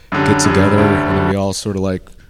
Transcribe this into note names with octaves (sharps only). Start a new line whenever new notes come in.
F#2 D3 G3
F#2 D3 G3
D2 D3 G3
D3 G3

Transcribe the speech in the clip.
get together, and then we all sort of like